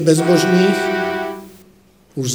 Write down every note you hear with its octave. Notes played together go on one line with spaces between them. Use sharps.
E4 F#4 G4